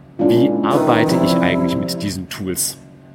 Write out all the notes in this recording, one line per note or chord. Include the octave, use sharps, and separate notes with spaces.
A#2 G#3 C#4 D4 E4 F4
D#3 B4 E5
C3 F3 D4 E4 D5